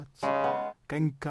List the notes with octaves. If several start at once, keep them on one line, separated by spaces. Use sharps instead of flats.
C#3 G#3
B3